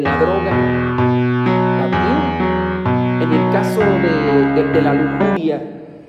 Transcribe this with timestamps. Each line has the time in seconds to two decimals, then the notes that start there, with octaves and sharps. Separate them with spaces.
0.05 E2
0.51 B2
0.98 B2
1.46 F#3
1.92 E2
2.40 F#3
2.85 B2
3.32 F#3
3.80 C#2
4.27 C#3
4.73 C#2
5.20 G3